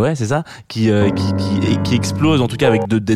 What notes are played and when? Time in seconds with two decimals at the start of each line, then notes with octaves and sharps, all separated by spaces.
1.01 F#1 G2
1.63 D3 E3 G#4
2.61 C3 A#4 C#5 G5